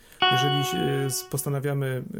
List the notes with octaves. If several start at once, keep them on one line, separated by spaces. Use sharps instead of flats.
F#4